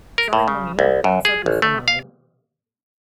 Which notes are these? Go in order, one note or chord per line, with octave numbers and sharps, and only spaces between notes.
A#4
A2
C#3
C2
F#2
G#4
A1
A3
F5